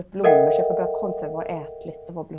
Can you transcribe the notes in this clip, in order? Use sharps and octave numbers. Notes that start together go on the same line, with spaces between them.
A4 A#4 D#5 E5 F#5 G5